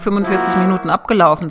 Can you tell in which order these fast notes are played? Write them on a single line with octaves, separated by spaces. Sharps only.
F3 E4 F#4 A#3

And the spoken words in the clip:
45 Minuten abgelaufen